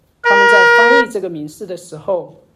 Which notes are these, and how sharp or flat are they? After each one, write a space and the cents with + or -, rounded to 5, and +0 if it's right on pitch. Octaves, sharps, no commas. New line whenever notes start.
A#4 +30